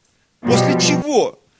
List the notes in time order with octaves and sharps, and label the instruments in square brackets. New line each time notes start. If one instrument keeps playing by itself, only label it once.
[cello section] B2 F3 G3